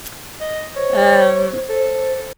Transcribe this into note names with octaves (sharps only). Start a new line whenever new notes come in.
D#5
C5 C#5
A4